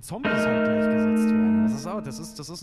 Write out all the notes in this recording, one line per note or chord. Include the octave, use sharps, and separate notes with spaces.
A3 D#4 A#4 D#5 F6